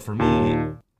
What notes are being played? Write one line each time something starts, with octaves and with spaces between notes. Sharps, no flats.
D#2 A#2 A5